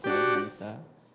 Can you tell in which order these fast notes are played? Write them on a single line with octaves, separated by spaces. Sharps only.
G4 D4 F#4